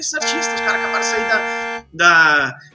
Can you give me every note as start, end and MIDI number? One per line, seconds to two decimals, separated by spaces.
0.21 1.76 58
0.21 1.76 77
0.21 1.76 79
0.21 1.76 81